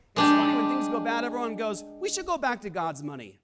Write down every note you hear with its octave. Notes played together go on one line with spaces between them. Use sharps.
G#3 D4 G4